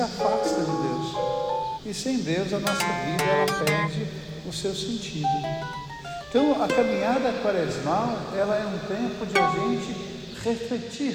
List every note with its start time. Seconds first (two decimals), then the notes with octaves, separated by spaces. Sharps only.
0.19 G#4 A4 C#5 F#5 G#5
0.42 D#4 E4 A4 B4
0.69 E4 G#5 C#6
1.14 B4 C5 D5 G#5 C6
1.49 A5
2.67 C#4
2.80 F3
3.19 D3
3.48 G4
3.67 G#3
5.24 G5
5.44 E4
5.62 B4
5.73 B5
5.90 A#5
6.05 F5
6.21 D5
6.38 G#4
6.70 C5
9.35 G4 F#5 C#6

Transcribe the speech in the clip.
afasta de Deus. E sem Deus a nossa vida ela perde o seu sentido. Então a caminhada quaresmal ela é um tempo de a gente refletir